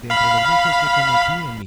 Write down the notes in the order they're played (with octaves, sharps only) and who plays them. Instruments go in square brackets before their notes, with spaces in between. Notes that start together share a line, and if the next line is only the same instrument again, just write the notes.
[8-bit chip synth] F5 B5